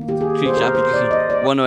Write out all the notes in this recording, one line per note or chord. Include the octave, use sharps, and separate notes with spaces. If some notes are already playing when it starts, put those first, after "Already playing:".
Already playing: D#3 A#3
G4
G#4
C5
A#4
C5
D5
D#5
D5